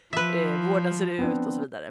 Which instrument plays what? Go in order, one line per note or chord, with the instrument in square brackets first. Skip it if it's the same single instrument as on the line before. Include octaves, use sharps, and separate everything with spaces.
[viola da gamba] F3 [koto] B4 E5
[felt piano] B3 C4 D4